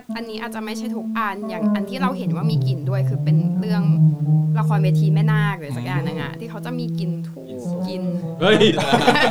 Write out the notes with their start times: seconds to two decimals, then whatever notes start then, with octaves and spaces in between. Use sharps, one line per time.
0.09 A3
1.42 A3
1.60 G#3
1.79 G3
1.98 F#3
2.26 E3
2.40 D3
2.54 C3
2.83 C3
2.97 C3
3.11 D3
3.26 D#3
3.39 F3
3.54 F#3
3.68 F3
3.82 D#3
3.90 E3
3.96 D#3
4.11 D3
4.25 D#3
5.94 E3
7.64 F3
7.79 F#3
7.93 F#3
8.07 F3
8.22 E3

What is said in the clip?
อันนี้อาจจะไม่ใช่ทุกอันอย่างอันที่เราเห็นว่ามีกลิ่นด้วยคือเป็นเรื่องละครเวทีแม่นาคหรือสักอย่างนึงอะที่เขาจะมีกลิ่นทูกลิ่นบศพกลิ่นเฮ้ย